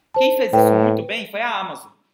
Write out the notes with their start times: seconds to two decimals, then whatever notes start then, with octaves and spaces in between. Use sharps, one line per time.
0.14 C5 A5
0.53 A2 B4 G5